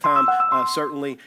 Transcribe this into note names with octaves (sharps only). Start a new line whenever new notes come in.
C6
E6
F#5
E6
C6